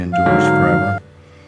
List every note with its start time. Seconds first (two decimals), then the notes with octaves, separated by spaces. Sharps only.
0.13 F5
0.26 G#2 D3 F#3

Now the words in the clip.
endures forever.